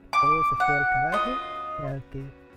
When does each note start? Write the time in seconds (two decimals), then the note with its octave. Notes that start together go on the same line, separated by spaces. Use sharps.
0.13 D6
0.60 F#5
1.12 F4 D#5